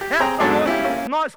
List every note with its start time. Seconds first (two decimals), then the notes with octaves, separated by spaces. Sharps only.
0.01 G4
0.20 C4 G#4 C#5 G5 A#5
0.40 E2 G#2 F#3 D4 A4 C#5
0.66 C#4 E4 F4 G4
0.84 A#3 C#4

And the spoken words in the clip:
Essa noite, nós